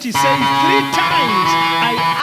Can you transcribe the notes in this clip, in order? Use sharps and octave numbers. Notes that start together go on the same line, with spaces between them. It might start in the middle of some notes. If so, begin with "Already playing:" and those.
C#3
C#3
E3
E3
F#3
E3
E3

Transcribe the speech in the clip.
He says, Three times I